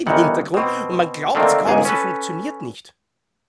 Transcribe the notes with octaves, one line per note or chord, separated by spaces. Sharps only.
G1 D#3 E3 F#5
B2 C4
D3 D#3 A3 A#3 C4
G1 C#2 G#2 G#4
C#4 A4 B4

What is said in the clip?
im Hintergrund und man glaubt es kaum, sie funktioniert nicht.